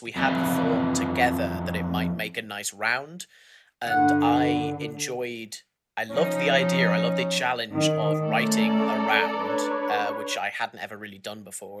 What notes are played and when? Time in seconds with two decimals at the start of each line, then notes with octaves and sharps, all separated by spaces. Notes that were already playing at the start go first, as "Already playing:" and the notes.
0.16 F2 E3
3.87 G2 D3 F#5
6.10 F3 C#4 D#4
7.72 D#3
8.23 A3 C#4 A4 D5 A#5
9.34 D4 B4 C#5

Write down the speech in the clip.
We had the thought together that it might make a nice round. And I enjoyed, I loved the idea. I loved the challenge of writing around, uh, which I hadn't ever really done before,